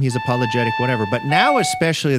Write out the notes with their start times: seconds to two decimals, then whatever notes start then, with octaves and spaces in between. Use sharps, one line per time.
0.10 A5
1.30 F#5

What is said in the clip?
He's apologetic, whatever. But now, especially